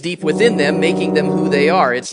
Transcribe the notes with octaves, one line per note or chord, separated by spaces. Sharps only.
G2 D#3 F#3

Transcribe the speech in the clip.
deep within them, making them who they are. It's